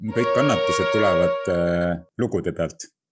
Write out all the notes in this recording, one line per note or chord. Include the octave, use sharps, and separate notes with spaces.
A#4 C#5